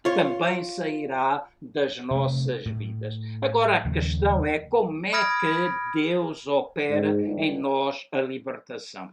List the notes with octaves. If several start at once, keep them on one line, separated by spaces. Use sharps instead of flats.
F4 C#5
C3 A3
A2
D#2 C#3 F3 A3
B5 D#6 F6 G#6 A#6 D7
G#2
G1